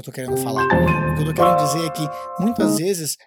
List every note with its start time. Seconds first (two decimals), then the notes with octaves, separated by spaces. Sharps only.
0.28 C3 G4
0.56 C6 G6 E7
0.70 E1 A#1 C5 A5 A6
0.85 D#1 C6 D#7
1.38 C5 D5 F5 C6 C#6 E6
2.58 G#3 D#4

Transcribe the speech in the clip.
estou querendo falar. O que eu estou querendo dizer é que muitas vezes